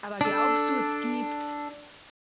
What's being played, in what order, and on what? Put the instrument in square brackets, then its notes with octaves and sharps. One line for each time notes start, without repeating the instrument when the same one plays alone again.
[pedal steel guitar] D4 A4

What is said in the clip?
aber glaubst du, es gibt